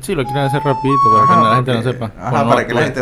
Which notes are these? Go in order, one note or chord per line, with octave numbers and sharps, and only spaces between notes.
G#5
A5
C#6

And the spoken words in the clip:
Sí, lo quieren hacer rapidito para Ajá, que la gente no porque- sepa. Ajá, no para que la gente...